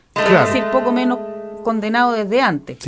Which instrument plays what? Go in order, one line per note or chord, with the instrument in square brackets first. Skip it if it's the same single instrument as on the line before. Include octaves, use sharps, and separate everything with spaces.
[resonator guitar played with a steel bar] G#3 A3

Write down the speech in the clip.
Claro. es decir, poco menos condenado desde antes.